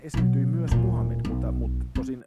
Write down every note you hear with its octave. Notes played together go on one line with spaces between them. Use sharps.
B2 F#3
D1 A#2
B1
C4